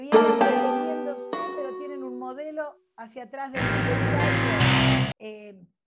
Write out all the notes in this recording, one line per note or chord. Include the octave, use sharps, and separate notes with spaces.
A3 A#3 A4 A#4 A5
B3 G4 A5
F#4
A1 F2 D#3
C3 F4
C2